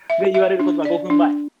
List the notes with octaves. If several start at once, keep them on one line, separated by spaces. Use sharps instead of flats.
E5
E5
D4
D5
D4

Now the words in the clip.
で、言われる言葉5分前。